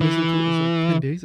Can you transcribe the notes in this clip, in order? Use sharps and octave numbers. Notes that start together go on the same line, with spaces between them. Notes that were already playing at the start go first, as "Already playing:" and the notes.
E3